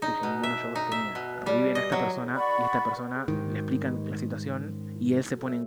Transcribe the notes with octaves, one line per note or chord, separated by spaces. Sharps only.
D#4
B2
E5
D#4
E5
B2
G3
D#5
F#3
D5 F#5 B5 C#6
G#2 D#3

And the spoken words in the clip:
que ninguno de ellos dos tenía. Reviven a esta persona y esta persona le explican la situación y él se pone en